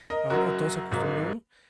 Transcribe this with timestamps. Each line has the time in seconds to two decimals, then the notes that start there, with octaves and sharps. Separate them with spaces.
0.10 A#4 D#5
0.30 F#1 F#2 F#3 F#4 A#4
0.91 G#1 G#2 F#3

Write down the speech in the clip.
a, a todo se acostumbra uno.